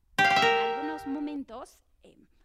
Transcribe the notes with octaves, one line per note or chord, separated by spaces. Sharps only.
G4
F5
G4
E5
A#4